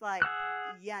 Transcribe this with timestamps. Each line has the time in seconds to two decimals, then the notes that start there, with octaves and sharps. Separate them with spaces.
0.22 G#4 F#5 E6 F#6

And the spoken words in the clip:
like, yeah,